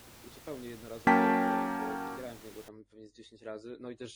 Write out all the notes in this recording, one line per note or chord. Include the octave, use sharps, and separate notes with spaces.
F#3 A#3 C#4 G5 A5 B6